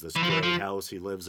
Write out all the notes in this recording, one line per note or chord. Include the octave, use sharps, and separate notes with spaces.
E3
F3
E3
F3